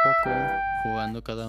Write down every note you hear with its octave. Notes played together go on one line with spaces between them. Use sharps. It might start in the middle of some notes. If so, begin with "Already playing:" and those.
Already playing: E5
G2 E3 G3 A#3 G5